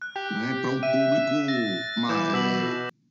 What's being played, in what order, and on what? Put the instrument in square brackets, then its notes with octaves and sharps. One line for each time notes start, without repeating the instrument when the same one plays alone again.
[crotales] F#6
[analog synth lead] G4
[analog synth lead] E5 [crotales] D#7
[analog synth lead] A6 [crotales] A#6
[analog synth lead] E3 [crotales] D6 G6 E7
[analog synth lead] B2 [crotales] E6 B6 F#7